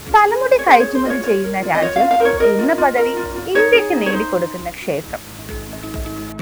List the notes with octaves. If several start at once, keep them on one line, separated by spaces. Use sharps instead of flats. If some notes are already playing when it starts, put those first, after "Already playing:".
F4
G#4
G#4
C#5
G#4 C5
C#5
G#4
C5
F4 D#5
C#5
F4 C#5
A#4
F4
D#5
F4 C#5
F4 F5
F5
A#4 C5
C#5
A#4 D#5
F4
F4
A#4
F4
F4
D#4 C#5
G#4
D#4
C#5
D#4 C5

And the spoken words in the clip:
തലമുടി കയറ്റുമതി ചെയ്യുന്ന രാജ്യം എന്ന പദവി ഇന്ത്യയ്ക്ക് നേടിക്കൊടുക്കുന്ന ക്ഷേത്രം.